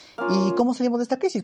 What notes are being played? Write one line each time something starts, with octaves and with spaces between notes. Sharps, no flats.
A#3 C#4 F4 F5